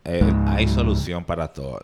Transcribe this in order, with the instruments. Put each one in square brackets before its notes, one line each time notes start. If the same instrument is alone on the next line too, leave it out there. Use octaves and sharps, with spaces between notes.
[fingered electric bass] C#2 G#2